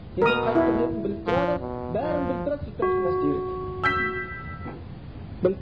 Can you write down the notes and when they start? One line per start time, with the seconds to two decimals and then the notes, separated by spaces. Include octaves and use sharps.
0.22 B2 A#4 D#6
0.55 E4
1.26 F3
1.60 B2
2.01 F3
2.82 F#4
3.84 E6 G6 B6